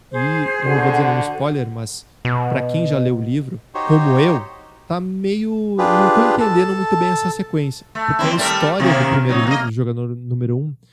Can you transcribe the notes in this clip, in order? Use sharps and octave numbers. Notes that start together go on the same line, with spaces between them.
G#4 C5
D3 F#4 F#5
B2
D#4 F#4 G4 C5 C#5
D4 F4 G4 G#4 B4
A4 A5
A3
D#2 C4 E4
G3 A3 A#4
C3 D#3 A#3
C3 F#3 D#4
A#3 D#5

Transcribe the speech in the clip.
E eu não vou dizer nenhum spoiler, mas para quem já leu o livro, como eu, tá meio. não tô entendendo muito bem essa sequência. Porque a história do primeiro livro, do jogador número um,